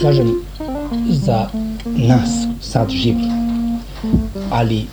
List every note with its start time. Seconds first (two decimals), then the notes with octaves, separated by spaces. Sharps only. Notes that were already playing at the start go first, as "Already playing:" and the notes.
Already playing: F4
0.60 D#4
0.68 C4
0.75 D4
0.91 A#3
1.22 G3
1.54 A3
1.85 A#3
2.78 C4
3.10 A#3
4.03 A3
4.35 G3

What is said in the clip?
kažem, za nas sad živi. Ali